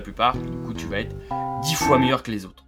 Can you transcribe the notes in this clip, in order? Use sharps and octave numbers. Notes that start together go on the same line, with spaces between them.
B2 D#3 E3
E2
G1 G4
C3 F5 G5 B5
F2 D#3 C4 C#4 E4 A5 G6 C#7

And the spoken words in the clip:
plupart. Et du coup, tu vas être dix fois meilleur que les autres.